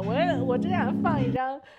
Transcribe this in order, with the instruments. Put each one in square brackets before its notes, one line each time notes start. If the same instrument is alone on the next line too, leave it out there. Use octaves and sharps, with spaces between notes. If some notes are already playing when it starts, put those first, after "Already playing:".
Already playing: [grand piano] A#2 F3
C#4
A#2
G#3
A#2
C#4
C2